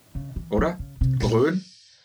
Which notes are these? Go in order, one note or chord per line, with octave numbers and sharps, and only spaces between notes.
C#3
E3
F3
C#3
C3
A#2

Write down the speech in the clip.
Oder? Rhön?